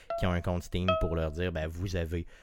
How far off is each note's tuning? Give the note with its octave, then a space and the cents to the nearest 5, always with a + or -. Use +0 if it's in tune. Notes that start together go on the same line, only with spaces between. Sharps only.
E5 +40
E5 -45